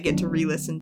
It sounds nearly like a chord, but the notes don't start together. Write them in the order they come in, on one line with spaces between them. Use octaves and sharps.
D4 D#3 F#3 B3